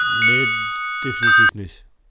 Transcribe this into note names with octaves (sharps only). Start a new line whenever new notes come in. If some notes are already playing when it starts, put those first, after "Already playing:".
Already playing: D#6 F#6
C#7
D#6 G6